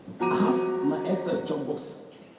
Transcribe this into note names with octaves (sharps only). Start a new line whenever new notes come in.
E2 F3 F#4 A#5 D6 D#7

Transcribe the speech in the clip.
I have my SS job box.